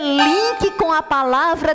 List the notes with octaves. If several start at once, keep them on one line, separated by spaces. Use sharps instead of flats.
G5 A5 D#6